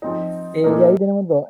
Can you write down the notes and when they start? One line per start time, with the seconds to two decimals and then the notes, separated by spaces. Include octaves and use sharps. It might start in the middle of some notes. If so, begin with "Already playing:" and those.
0.02 F3 C4 D#4
0.64 A#2 A3 D#4 A#4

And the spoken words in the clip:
Eh, y ahí tenemos dos.